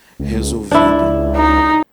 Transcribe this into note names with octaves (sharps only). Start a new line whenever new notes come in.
C#2
C#2 D4 E4
D#4